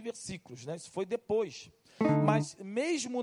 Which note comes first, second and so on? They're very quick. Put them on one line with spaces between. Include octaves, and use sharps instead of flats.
A3 D#4 D3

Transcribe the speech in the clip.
versículos, né? Isso foi depois. Mas mesmo